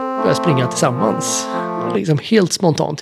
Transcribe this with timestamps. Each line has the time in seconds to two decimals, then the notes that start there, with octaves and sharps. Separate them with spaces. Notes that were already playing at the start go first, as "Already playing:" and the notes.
Already playing: C4
0.17 A3
0.44 F3
0.72 A#2
0.98 C4
1.26 A3
1.53 F3
1.80 A#2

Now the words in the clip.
börjar springa tillsammans. Liksom helt spontant.